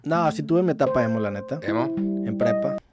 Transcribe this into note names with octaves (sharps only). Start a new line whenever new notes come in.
A3
C5
E4
G3
D#5